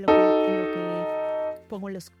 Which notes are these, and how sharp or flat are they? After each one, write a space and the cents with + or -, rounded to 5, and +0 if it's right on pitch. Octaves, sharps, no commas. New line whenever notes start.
D#4 +0 F#4 +40 A4 +0